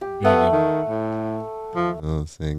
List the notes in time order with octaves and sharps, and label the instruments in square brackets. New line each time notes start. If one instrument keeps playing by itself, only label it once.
[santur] G4
[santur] A3 F#5 [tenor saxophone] B3
[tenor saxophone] D#3
A2
F3